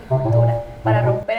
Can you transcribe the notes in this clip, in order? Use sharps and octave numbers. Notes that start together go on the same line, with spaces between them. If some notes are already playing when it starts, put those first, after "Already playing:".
C3
A2
A#2
A2
A#2
B2